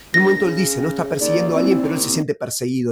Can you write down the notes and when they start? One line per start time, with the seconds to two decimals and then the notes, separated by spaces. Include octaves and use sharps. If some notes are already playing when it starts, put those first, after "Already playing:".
0.14 A#1 A#6
0.39 C#3
1.20 D#2 D5
1.53 E3 C4
1.82 D#2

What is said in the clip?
En un momento él dice, no está persiguiendo a alguien, pero él se siente perseguido,